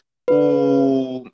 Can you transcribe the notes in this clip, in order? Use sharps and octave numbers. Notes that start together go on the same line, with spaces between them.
B4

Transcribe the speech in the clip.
o...